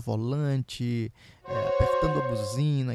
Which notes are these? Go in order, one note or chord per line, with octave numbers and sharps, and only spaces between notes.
F#4 C5 C#5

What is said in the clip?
volante, é, apertando a buzina,